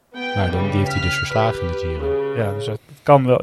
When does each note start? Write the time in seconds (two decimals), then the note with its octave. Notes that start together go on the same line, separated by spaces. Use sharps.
0.14 B3 G5
0.50 C#3 E3 G3
0.86 F6 B6
1.32 G4 B4
1.98 C#3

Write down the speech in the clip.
Maar dan, die heeft hij dus verslagen in de Giro. Ja, dus het kan wel.